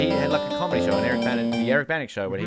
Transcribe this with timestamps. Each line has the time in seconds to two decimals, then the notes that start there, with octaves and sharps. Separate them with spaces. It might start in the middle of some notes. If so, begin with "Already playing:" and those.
Already playing: F2
0.11 G3
0.31 D4
0.51 D4
0.71 F2
0.91 G3 A#5
1.12 A#2
1.22 G5
1.32 A#2
1.52 A#2 G5